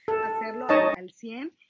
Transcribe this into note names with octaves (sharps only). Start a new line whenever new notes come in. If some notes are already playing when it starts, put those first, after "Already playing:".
A4
D#4 C#5 D#5 A5